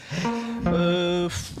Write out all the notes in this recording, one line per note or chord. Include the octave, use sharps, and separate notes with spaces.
A#3
F3